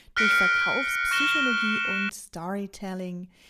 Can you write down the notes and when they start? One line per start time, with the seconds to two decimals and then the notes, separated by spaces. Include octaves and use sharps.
0.17 F6 F#6 A#6 B6 C#7 D7
1.11 C#6 F#6 A#6 E7 G7